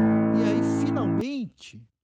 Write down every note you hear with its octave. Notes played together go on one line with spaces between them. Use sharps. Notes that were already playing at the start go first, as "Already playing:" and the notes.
Already playing: A1 A2 E3 A3